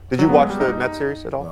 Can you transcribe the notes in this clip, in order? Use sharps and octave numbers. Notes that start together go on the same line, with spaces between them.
F#3
B3
G#3
G3
D#4